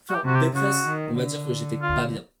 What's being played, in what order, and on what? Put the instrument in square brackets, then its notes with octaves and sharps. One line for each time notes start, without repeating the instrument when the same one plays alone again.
[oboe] F#4
G4
[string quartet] C3 [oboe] F#4
[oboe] G4
[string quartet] C#3 [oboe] F#4
[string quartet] D#3
D3
[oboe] F4